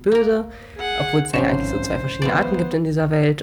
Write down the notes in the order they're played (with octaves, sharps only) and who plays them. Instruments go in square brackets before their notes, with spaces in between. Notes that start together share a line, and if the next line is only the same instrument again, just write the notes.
[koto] A#3 A#4
[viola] G#4 F#5
[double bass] G#1 [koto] A2 D3 F3 [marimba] C#4 C#5 [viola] C5
[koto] E3 F3 D5 [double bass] B3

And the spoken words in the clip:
böse, obwohl es da ja eigentlich so zwei verschiedene Arten gibt in dieser Welt.